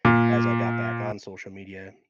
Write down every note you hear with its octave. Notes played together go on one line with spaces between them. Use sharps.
A#2